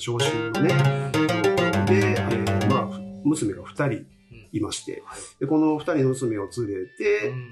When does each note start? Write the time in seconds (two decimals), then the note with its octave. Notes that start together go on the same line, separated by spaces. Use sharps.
0.20 C#3
0.25 D#3
0.55 G3
0.69 F3
0.79 C3
0.84 C#3
1.14 D#3
1.29 F3
1.44 G3
1.58 F3
1.73 G2
1.87 G#2
2.01 G#2
2.16 G2
2.31 G2
2.47 G2
2.61 G#2
2.70 F3